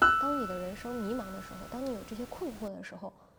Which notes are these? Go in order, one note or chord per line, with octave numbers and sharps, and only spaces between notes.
E6 F#6